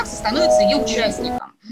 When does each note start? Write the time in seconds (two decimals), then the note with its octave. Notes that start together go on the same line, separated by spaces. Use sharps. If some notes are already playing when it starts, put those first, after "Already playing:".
Already playing: A2 E3 G#3
0.32 B2 G#3 B3 D#4
0.75 A3
0.89 A3
1.04 C#4
1.18 C#3 F#3 B3 C#4 E4